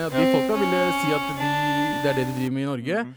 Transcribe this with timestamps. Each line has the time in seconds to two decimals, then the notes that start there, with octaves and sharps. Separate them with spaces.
0.11 C4
0.54 C#4
1.37 D4